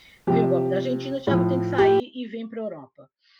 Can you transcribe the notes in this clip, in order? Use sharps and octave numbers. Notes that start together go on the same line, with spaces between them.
C3 F3 G4
A2 F3
G4